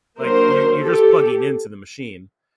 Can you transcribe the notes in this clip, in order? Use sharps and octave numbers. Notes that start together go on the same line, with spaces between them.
F#3 A#3 D4 A#4 C5
G4 A4